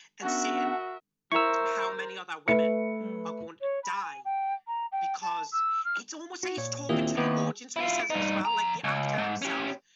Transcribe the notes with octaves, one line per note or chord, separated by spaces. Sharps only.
B3 C#4 D4 F#4 A#4 E5 F#5
E4 A#4 C5 A#5 C#6 E6
A3 B4 E5 C#7
C#5
B5
G#5
G5
A#5
G5
A5
E6
F6
F#4
A#2 C#5
D#2 A#2 C4 D#4 E4
D#2 B3
E4 F4
G2 D#4
F2 A#5
C#2
G#2
C#4 G4